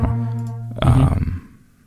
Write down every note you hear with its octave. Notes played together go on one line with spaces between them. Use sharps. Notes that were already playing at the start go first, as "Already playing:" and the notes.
Already playing: A#2 A#3